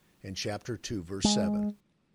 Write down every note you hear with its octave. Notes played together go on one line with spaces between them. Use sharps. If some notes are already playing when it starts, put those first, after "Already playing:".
G#3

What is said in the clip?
and chapter 2, verse 7.